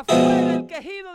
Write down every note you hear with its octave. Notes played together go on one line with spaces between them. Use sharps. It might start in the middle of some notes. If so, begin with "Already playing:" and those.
B2 F3 G#3 E4 G#4